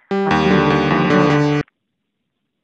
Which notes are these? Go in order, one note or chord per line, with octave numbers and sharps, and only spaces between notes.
G3
D#2
D3
D#2
D#2
D3
D3